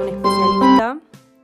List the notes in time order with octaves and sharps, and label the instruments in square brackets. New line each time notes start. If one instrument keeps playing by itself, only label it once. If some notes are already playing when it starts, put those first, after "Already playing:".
Already playing: [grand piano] G3 C5
[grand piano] G3 [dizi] C6
[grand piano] C4 [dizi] B5